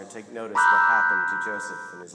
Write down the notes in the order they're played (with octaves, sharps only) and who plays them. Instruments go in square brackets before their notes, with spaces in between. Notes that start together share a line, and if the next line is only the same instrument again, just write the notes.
[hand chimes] A#5 B5 D6 E6 F#6 G6